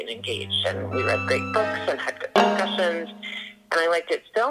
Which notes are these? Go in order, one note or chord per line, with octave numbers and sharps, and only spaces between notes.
G2
C4 B4 E6
D#4 E4 A4 D#5 G#5
G#3 A#3 A#5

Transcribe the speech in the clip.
and engaged. And we read great books and had good discussions. And I liked it so